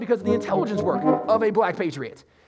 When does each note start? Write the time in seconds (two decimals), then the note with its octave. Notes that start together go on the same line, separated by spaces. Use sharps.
0.23 G2 G#3
0.48 D#3 G3
0.74 G2 G#3
0.91 G3 B3
1.00 D#3 C4
1.09 G3 B3
1.26 G2